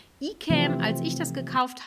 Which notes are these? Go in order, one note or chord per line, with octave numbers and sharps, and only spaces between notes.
C3 E3 F3 A3 C4